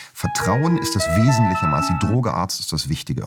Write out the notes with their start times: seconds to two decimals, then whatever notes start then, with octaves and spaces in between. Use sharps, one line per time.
0.24 G#5
0.41 A#4
0.64 E4
1.00 E5
1.29 A5
1.55 E6
1.81 C#4
2.01 A3